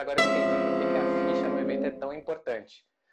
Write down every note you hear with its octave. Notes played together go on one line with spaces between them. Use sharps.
E2 C#3 F3 G#3 C4 C#4 E5